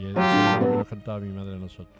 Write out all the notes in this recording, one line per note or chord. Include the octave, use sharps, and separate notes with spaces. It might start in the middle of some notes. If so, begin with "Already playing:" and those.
F#3 F4 G4
D3
G2
B3